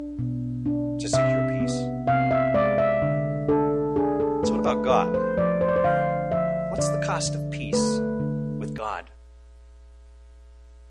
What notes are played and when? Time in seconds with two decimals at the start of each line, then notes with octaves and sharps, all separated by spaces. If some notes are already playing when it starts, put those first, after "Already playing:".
Already playing: D4
0.19 B2
0.66 D4
1.13 C3 E5
1.60 B3
2.07 C3 F5
2.31 E5
2.54 G#3 D5
2.78 E5
3.02 D3
3.49 D4 A4
3.96 D4 G#4
4.20 A4
4.43 A3 B4
4.67 B4
4.90 F3 B4
5.14 C5
5.37 F3 D5
5.61 C5
5.69 D5
5.76 C5
5.84 D3 F5
6.32 F3 E5
6.78 D3 D5
7.26 D3
7.73 A3 B4
8.20 D3